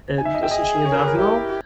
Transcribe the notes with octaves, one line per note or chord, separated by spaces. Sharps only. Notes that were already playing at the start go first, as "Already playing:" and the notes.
D#4 G#5
E5
D#5
G5
G#4 D#5
C#5
A#4
B4
A#4
E4 G4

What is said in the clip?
dosyć niedawno.